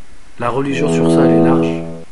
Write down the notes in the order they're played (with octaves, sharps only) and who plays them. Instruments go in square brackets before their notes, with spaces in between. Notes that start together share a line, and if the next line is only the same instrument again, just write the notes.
[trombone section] E2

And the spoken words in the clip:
la religion sur ça, elle est large,